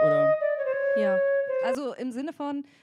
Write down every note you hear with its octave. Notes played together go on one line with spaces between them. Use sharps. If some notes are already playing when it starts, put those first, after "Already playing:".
Already playing: D#5
D5
C#5
C5
C#5
C5